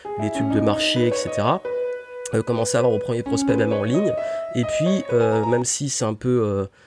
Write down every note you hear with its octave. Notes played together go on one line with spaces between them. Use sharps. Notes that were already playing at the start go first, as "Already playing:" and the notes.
G#4
E4
C#4
D#4
D#4
B4
C#5
D#5
B4
B4
C#4
B4
C#5
D#5
E5
D#5
C#5
B4
G#5
A#5
A#5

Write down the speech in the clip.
l'étude de marché, etc. Euh, commencer à avoir vos premiers prospects même en ligne. Et puis, même si c'est un peu